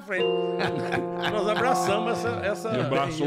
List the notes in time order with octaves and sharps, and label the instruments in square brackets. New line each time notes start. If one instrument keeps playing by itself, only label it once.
[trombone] F3 [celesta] F#4 A#4 F7
[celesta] F#5 C#6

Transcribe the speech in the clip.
frente. Nós abraçamos essa, essa E abraçou